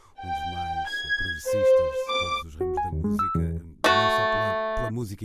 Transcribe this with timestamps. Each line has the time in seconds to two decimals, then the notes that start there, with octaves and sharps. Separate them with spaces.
0.21 G5
0.88 G#6
1.48 C5
2.09 D6
2.61 F#4
2.77 G#5
2.92 D#2
3.04 G#3
3.19 E6
3.35 E2
3.84 A3 F#4